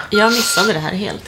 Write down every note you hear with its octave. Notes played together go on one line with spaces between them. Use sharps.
F6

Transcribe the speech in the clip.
Jag missade det här helt.